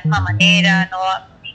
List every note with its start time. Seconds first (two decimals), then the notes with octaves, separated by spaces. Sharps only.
0.04 D#3
0.16 F#2
0.28 G#2
0.40 F3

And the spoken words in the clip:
misma manera, no